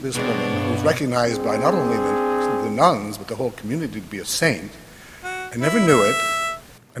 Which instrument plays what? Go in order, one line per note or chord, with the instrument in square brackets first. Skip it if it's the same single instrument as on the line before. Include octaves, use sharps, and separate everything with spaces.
[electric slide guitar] B2 [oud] E3 G#3 C4 [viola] D4 C#5
[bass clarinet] G2
[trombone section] C4 D4 G#4
[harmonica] F#4
E4
E5